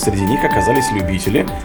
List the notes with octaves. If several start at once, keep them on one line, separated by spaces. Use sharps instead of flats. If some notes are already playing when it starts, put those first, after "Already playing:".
A5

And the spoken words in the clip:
Среди них оказались любители